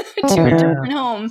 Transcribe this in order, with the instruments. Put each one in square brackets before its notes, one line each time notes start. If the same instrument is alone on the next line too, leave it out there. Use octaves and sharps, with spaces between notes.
[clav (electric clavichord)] C#4
G3
E3
B2
E3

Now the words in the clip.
to a different home?